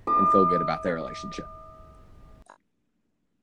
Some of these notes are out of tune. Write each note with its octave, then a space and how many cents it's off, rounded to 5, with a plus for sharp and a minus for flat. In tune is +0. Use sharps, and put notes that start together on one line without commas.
D#5 +45 D6 +45